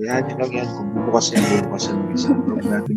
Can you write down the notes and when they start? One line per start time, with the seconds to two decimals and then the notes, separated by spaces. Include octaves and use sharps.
0.11 A#2 D3 F3 C#4 F4
0.54 A#2 F3 C#4 F4
0.96 A#2 E3 F3 C#4 F4
1.38 A#2 D3 F3 C#4 F4
1.80 G2 E3 F3 A#3
2.23 G2 F3 A#3
2.65 F3 A#3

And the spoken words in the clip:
yan, yun lang yan. Kung bubukas yan, bubukas yan mag-isa. Huwag natin